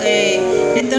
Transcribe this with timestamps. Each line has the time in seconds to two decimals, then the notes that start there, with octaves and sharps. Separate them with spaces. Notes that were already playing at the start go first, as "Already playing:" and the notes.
Already playing: F#5
0.09 D3
0.29 F#3 A#3
0.50 D3 A#4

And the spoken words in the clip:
Eh, esto